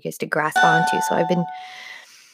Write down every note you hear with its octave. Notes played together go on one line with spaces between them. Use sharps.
F#5 A5